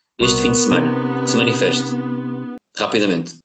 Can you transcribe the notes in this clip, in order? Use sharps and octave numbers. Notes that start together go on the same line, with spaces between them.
C2 B3 A#4 C6 C#6
C3 C#4 D#4 G4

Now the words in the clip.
este fim de semana? Que se manifeste. Rapidamente.